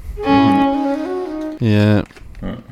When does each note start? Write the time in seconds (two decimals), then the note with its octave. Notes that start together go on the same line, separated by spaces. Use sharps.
0.17 G#4
0.24 C#4 A4
0.38 E4
0.52 D#4
0.65 C#4
0.75 D#4
0.85 C#4
0.95 D#4
1.06 F#4
1.26 D#4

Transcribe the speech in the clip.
Mhm. yeah.